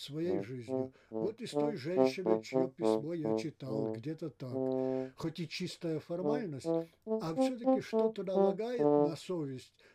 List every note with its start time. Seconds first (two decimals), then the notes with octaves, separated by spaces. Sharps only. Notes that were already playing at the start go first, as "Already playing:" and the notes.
0.26 G2
0.69 C3
1.12 A2
1.54 D3
1.97 C3
2.25 A2
2.53 C3
2.82 A2
3.24 A2
3.68 A2
4.52 C3
6.22 D3
6.65 E3
7.07 A3
7.37 C4
7.65 C4
7.93 A3
8.35 G3
8.79 D3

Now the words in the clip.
своей жизнью. Вот и с той женщиной, чье письмо я читал, где-то так. Хоть и чистая формальность, а все-таки что-то налагает на совесть,